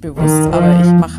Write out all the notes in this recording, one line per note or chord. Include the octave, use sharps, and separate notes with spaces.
D#3
F3